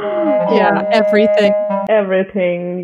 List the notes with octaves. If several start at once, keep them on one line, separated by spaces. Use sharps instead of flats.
G#3
G#3
F3
G3
G#3
G3